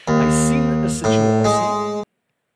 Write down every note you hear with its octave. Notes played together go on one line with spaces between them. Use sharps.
D#2
A2
G#3